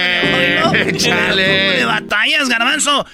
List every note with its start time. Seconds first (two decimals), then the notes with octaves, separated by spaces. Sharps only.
0.22 F#2 D3 G3 C5 D5
0.64 G2 E3 G3 A#3
1.05 G2 E3 G3 A#3 A#4 C5
1.46 G2 E3 G3 A#3
1.88 E3 G3 A#3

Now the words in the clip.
No, hombre, Chale. ¿Cómo de batallas, Garbanzo?